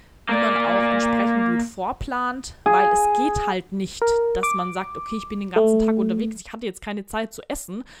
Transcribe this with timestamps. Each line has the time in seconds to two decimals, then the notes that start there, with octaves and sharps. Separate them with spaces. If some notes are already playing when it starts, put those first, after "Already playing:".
0.29 A#3 D5
2.66 G#4
4.02 A#4
4.43 D6
5.56 A3